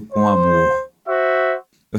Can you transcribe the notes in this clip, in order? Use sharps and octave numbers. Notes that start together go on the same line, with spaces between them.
C5
F#4 C5 E5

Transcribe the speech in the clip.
com amor. Ou